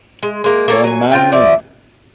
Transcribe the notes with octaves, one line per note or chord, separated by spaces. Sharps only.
G#3
G#3 A#3
A#3 A4 C#5
F#3 G#5
C4 F4 G5
F3 D5 E5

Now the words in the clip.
Og mannen,